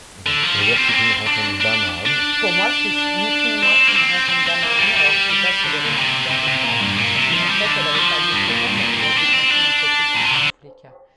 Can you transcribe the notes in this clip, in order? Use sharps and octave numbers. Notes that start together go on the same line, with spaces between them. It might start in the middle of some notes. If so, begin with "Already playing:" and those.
D3
F3
G3
C4
A#3
C4
D4
D4
D4
C4
A#3
C4
C4
C4
A#3
G3
G3
G3
D3
A#2
C3
C3
C3
A#2
G2
A#2
C3
F3
G3
D3
G3
F3
G2
A#2
G2
G2
A#2
C4
D4
C4
D4
A#2
C3
D3